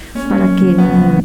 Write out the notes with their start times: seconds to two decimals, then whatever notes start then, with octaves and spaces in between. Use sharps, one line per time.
0.15 A#3 C#4
0.39 F#3
0.62 C#3
0.78 B3
0.86 D#2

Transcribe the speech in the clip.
para que